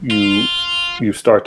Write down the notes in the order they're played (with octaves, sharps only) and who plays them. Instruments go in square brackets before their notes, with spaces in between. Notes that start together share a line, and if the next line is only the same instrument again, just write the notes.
[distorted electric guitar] F4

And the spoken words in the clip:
you you start